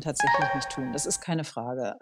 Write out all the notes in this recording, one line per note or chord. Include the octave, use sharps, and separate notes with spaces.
G#5
A#5
C#5
G5